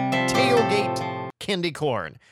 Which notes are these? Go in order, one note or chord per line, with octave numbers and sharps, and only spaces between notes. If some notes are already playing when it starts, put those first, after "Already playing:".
Already playing: C3 G3
F3 E5
A2 G4
A2 A4
F3
F3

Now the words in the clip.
Tailgate candy corn.